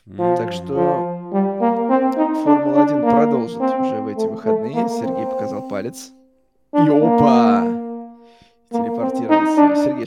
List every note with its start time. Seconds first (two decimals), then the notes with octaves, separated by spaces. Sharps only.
0.19 F3
0.75 F3
1.33 G3
1.61 A#3
1.89 C4
2.17 D#4
2.46 D4
2.75 D4
3.03 A#3
3.60 C4
4.17 A3
4.45 A3
4.75 A#3
5.03 C4
6.74 D4
7.02 A#3
8.73 A#3
9.01 C4
9.30 D#4
9.57 D4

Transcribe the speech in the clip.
Mm-hmm. Так что Формула-1 продолжит уже в эти выходные. Сергей показал палец. И опа! Телепортировался. Сергей,